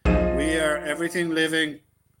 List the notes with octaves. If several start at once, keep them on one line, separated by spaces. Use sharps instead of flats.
B1 F3 G#4 D#5 D#7